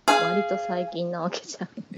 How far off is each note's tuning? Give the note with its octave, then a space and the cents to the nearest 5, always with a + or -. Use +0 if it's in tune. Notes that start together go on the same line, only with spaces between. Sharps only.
G#4 +0 F5 -20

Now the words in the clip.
割と最近なわけじゃん。